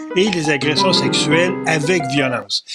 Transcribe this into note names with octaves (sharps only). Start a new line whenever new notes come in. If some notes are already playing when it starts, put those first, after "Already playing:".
Already playing: D#4
B4
G#5
G#5
C3 G#4
G3 B5
F3
G#4
D#3
D3 D4
C3 B4
G#4
G#5
B4
F5
D5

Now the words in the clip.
et les agressions sexuelles avec violence.